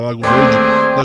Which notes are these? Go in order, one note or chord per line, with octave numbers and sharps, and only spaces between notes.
D#2 A3 C4 G#4 C5 D5